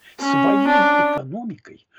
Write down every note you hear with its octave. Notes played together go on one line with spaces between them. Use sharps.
C#4
D4